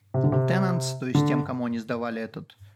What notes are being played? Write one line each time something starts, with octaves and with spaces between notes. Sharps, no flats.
C3
D3
C3
D3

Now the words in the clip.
tenants, то есть тем, кому они сдавали этот